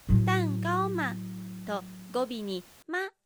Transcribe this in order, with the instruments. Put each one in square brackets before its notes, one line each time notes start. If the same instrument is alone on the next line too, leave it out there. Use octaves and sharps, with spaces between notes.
[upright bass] A2 F#3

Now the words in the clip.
蛋糕吗と語尾にま